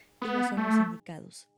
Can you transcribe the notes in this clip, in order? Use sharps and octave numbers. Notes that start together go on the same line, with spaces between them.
B3
A3